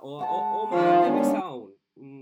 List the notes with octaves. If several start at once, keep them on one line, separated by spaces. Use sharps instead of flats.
G#3 F#5 A5
D#3 F3 F5
D#3 G3 G#3 B3 C#4 D4